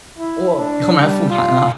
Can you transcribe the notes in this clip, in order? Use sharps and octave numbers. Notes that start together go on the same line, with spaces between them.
E4
D4
G3
F4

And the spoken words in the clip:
我你后面还复盘啊？